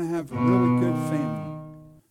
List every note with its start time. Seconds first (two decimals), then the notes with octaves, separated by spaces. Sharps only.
0.32 B2
0.78 D#3